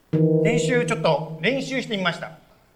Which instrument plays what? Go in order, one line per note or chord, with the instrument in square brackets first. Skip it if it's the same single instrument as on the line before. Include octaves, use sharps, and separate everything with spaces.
[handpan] D#3 E3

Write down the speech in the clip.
先週ちょっと練習してみました。